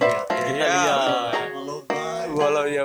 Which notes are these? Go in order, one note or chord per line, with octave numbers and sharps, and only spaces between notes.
B4 C5 D5 E5 F#5
F3 F#3 A3 F4
C#4 D5
F#4 G#4 C#5 G#5 A#5
A#3 F#4
G3 G#4 F#5